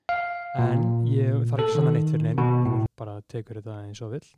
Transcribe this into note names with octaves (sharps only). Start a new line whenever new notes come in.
F5
A#2
A4
D#3
B2
A2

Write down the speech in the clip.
En ég þarf ekki sanna neitt fyrir neinum. Fólk bara tekur þetta eins og vill.